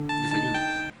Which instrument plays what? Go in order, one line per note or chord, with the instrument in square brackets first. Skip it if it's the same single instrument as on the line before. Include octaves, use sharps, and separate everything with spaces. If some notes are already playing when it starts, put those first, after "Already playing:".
Already playing: [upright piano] D3
[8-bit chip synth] A5
[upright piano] D#4 [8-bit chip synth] A5
[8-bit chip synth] G5